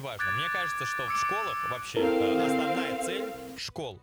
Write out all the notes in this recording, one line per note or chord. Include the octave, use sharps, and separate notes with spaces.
D6 F#6 G#6 A6 D7
D6 E6 C#7 D7
C4 E4 A4 A#4 F5